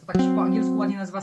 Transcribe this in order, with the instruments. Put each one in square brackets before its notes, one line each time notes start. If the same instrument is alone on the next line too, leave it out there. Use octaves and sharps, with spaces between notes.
[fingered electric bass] F#3 C4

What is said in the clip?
To tak się po angielsku ładnie nazywa